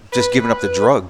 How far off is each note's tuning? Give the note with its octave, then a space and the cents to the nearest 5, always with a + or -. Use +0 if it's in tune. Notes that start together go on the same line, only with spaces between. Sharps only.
B4 -10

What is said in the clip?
just giving up the drug.